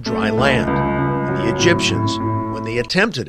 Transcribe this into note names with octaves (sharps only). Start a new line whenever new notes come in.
A3
C#2
C#2
C#2
F#3
A2
A2
A2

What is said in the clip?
dry land, and the Egyptians, when they attempted